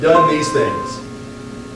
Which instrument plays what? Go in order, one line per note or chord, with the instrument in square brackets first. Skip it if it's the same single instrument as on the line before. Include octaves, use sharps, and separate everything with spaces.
[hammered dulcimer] C5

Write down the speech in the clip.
done these things.